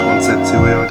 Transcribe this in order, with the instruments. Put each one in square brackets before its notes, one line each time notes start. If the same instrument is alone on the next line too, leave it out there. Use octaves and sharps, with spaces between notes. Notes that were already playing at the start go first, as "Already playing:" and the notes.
Already playing: [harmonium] F#2 D#3 F#3 A#3 [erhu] F5
[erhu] F5